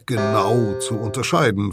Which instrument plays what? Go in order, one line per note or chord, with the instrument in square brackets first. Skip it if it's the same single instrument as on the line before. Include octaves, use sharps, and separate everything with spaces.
[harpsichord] C3